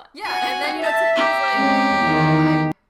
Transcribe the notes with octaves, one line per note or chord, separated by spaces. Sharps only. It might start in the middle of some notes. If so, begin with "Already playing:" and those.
F#4 G#5
E5 A5
G4 A#5
G#3 C4 C#4
E2 D#3